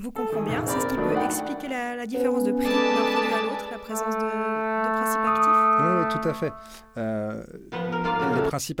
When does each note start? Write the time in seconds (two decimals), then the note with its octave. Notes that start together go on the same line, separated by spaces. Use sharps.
0.16 A4
0.32 D#3 G#4
0.49 A#1
0.66 C4 A#4 D5 B5
0.97 D#3 F#3 A3 D4
1.15 D5 F#5 G5 B5
2.14 B3 C#4
2.65 G#3 A4 B4 D5 A5
3.88 A3
5.27 D#6
7.72 F3 B3 B4 F#5
7.92 A#4
8.04 A#3 F4 D5 F5
8.20 A#2 C#3 F#4
8.33 A3 F#4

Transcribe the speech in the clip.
vous comprends bien, c'est ce qui peut expliquer la, la différence de prix d'un produit à l'autre, la présence de, de principes actifs? Oui, oui, tout à fait. Euh, les principes